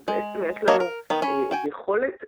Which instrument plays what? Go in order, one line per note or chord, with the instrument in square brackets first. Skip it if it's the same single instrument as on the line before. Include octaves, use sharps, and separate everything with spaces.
[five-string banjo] G#3
A#3 D4 F#4 C#5 D#5
A#4
D#3 B3
C#4 C#5 B5
F#4 G5 G#5